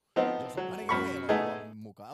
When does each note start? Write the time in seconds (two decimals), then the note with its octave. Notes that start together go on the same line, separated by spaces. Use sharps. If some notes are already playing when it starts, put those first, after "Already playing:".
0.16 F3 B3 C4 D#4
0.57 F#3
0.89 F#2 B5 C#6
1.29 A3 B3 D#4 G#4